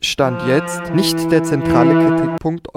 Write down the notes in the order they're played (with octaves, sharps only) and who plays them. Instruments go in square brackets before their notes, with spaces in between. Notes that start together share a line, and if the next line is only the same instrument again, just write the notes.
[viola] F3
E3
E3